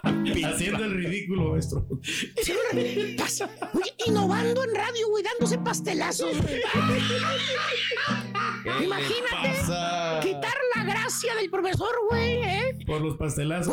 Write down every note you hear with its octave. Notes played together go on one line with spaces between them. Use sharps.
D#3 G#3 C#4 E4
F2 C3 E3
B2 G3 B3 D4 F4
A2 F#3 B3 D#4
D3 F3 A#3 D#4
A2 E3 G#3 C4
B2 G3 A#3
E3 G3 C4
C3 F3 A#3
F2 C3 E3 G#3